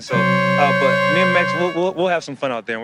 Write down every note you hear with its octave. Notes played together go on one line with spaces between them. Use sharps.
C3 F#3 C5 C#5